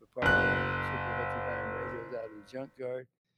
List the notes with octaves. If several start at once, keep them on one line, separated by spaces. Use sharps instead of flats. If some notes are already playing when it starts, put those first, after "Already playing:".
F#1 F#6